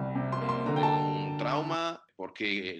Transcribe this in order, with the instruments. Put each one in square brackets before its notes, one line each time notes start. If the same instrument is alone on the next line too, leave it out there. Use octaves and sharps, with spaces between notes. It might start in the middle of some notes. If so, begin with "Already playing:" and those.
Already playing: [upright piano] C2 G3
C3
C6
A#3
C6
D3 A#5
G5
A5